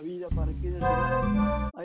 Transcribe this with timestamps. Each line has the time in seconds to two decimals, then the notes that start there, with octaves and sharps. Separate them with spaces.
0.31 C2 C#3
0.81 E1 B3 C5
1.22 G#3 D6
1.35 B1 D4 D6